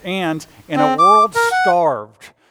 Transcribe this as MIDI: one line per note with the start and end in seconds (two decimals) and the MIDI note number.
0.76 0.94 60
0.99 1.24 86
1.35 1.49 70
1.52 1.71 78